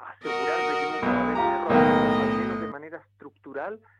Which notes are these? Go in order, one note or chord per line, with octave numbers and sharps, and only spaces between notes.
F#4 A#4 D#5
B1 G#3
F4 G4 A#5
B1 A2 D#3 A#3 D#5